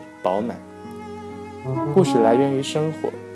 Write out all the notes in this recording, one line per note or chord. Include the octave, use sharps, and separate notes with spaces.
C3
E4
D3
C#3
C#4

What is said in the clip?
饱满。故事来源于生活，